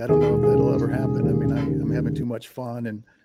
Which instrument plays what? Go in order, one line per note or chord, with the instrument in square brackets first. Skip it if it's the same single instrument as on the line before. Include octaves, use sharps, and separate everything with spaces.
[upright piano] D#2 G#4
E1
G#4
C#3
E1
E1
D#2
C#3
D#2
D#2